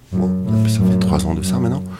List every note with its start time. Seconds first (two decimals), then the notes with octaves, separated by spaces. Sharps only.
0.12 F#2
0.45 A2
0.77 F#2
1.42 F#2